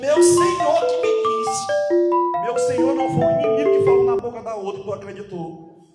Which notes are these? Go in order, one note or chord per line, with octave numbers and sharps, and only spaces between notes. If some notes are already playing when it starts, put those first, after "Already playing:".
F4
C6
F5
B4
A4
D6
G5
D5
F4
B5
F5
B4
E4
G5
E5
A4
G4
G4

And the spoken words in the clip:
meu Senhor que me disse. Meu Senhor não foi o inimigo que falou na boca da outra, tu acreditou.